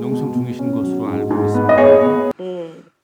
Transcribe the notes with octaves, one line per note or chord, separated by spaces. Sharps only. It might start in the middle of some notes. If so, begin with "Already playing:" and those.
Already playing: G#3
B2
B2
C#4
F#3
G#2
G#2
B3
D#5
B3 G#4 C#5
B3